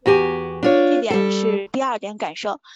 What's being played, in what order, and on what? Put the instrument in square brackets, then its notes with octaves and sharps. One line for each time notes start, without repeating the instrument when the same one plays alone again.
[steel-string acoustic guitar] E2 F#4 G4 G#5
D4 F4 C#5
G3 A4